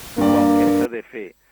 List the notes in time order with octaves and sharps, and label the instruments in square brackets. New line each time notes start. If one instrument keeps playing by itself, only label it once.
[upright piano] G2 D5 [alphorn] A#3